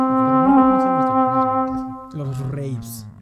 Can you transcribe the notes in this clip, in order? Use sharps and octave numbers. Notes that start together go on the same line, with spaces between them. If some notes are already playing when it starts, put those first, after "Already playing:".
Already playing: C4
C#4
C4